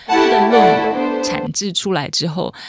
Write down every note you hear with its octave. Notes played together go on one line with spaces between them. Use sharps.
A3 E4 G4 F#5 A5
A3 E4 A4 D5 F#5
B3 D4 A4 C5